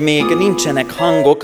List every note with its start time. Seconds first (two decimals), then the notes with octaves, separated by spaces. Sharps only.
0.20 B3 F4 G#4 G#5 D6 D#6
0.98 C#5 E5 A#5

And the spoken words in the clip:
még nincsenek hangok,